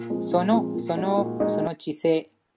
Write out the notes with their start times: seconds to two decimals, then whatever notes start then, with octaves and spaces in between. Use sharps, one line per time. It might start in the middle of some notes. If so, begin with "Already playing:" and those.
Already playing: A#2
0.10 F3 G#3 C4
0.32 A#2
0.53 F3 G#3 C4
0.74 A#2
0.97 G#3 D#4 F#4
1.17 A#2
1.40 G#3 D#4 F#4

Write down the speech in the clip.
その、その、その知性、